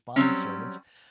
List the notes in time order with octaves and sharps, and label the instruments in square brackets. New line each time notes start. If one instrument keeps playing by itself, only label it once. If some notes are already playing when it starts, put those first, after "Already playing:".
[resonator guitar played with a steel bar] F#3 G3 C4 C#4